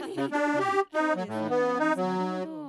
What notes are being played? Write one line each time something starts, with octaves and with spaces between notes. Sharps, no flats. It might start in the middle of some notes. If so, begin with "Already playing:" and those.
C#3
D4
G4
D#4
F#3
A2
B3
D#4
F#3